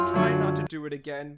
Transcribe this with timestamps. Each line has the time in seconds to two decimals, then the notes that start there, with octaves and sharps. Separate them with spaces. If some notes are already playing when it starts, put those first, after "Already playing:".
Already playing: F#2 F4
0.13 D3 F#3 D4